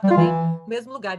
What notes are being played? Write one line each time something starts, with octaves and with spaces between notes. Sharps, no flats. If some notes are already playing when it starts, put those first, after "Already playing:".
G3
F4
E3